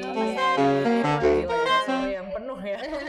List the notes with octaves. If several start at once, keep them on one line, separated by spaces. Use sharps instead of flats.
A3
C5
C#3
A#3
D3
D2
A#4
C5
C4